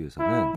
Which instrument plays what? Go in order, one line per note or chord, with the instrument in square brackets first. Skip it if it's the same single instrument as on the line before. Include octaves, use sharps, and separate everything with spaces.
[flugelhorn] E4